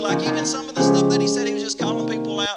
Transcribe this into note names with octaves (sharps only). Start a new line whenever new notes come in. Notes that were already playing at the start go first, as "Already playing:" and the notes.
Already playing: A#3 D#4 A#4
C#3 F3
C3 D#3
C#3 F3 G#3 C#4 G4 C5
C3 D#3 A#3